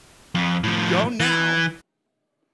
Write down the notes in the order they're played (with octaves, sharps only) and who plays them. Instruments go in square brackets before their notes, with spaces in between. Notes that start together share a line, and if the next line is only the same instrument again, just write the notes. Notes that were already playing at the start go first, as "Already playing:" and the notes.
[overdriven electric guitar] F2
A2 F3
E3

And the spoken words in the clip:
Go now.